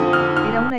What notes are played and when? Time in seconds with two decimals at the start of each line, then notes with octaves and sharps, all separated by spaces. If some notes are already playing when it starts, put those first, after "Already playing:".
Already playing: F2 D3 F3 D#6
0.13 F6
0.37 F6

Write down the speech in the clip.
Era una